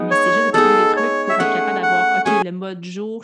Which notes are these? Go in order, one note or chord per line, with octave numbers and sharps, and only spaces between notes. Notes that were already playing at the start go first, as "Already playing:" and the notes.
Already playing: G#3 B3 D#4 G#4
C#5
G#3 B3 D#4 G#4 A4
C#5
E5
A3 C#4 G#4 B4 F#5
F#5
A3 C#4 G#4 G#5